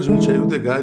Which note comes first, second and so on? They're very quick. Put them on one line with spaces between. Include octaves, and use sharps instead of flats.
G#3 A3 E3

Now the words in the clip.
gente, aí o Degar